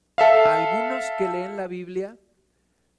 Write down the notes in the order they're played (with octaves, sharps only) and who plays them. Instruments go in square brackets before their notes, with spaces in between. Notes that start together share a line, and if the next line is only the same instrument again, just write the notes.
[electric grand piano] A4 E5 F5